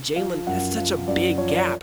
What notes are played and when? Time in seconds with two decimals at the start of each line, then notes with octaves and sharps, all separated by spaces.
0.16 F3 F5
0.47 F#2 F#5
0.77 F3 F5
1.07 F#2 D5
1.38 F3 C#5
1.49 D5
1.59 C#5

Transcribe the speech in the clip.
Jalen? That's such a big gap.